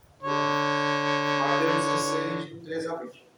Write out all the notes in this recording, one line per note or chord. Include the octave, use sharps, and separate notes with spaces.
D3 C#5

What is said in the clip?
Mateus 16, do 13 ao 20.